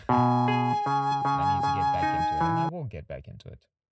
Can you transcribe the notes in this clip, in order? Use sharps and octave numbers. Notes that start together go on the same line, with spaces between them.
B2 G#5
G#4
C#3
C#3
C#3
D#4
E3